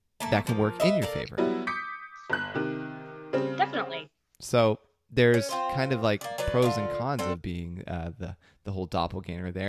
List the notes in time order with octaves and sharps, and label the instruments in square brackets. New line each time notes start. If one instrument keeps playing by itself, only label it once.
[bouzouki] A3 A#3 A5
F3 A#3
B4 D#5 E5
A4 A#4 D5 F5
[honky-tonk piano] F#3 G3 B3 E4
D6 D#6 G6 B6 C#7
G1 F#6
C3 D#3
C#3 G3 C4
[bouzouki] C#4
C4 F4 C5
A#3 D5
F#3 B4 D5
D3 F4 F5
C4 D4 A4 F#5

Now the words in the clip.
that can work in your favor. Definitely. So there's kind of like pros and cons of being uh, the the whole doppelganger there,